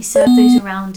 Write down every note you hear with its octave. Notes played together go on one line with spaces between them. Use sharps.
C#5
D5
B3